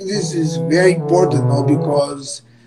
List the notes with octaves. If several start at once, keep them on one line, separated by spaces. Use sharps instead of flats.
D3
E3
D3
E3
E3
D3
B2
C#3
E3
D3